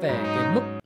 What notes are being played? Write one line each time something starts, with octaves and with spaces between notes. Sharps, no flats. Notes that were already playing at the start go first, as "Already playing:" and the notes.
Already playing: F#3 C#4
G#2
D#4
C#4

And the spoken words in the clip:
về cái mức